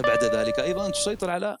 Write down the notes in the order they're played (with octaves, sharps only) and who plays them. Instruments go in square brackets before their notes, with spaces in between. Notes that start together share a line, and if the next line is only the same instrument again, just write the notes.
[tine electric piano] D5